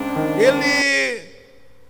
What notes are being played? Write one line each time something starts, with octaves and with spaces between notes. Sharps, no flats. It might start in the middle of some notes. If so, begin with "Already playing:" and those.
Already playing: C#2 C4 D4
D#3
C#2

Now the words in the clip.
ele